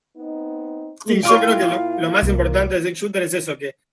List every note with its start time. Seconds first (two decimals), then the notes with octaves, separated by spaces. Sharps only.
0.16 B3 C4 D#4
1.23 A#2 E4 F4 F5 G5
2.22 C2 A#3